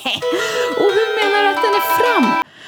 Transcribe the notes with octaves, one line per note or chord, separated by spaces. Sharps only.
B4 E5
A#4
B4
B4
A#4 G5
D4
E4 G5
E4
E4
D4
E4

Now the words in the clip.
Och hur menar du att den är fram?